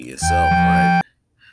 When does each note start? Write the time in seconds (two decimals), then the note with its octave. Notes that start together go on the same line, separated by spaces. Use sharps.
0.22 E2 G5
0.51 F3